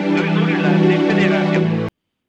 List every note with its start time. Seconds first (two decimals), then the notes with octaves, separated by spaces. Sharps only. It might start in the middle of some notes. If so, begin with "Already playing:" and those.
Already playing: E3 G3 D4
0.34 E3 G3 D4 F#4
1.51 A2 E3 A3